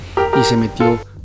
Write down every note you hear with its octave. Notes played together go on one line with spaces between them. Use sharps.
G4 A#4
G4 A#4
F4 A4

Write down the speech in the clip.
y se metió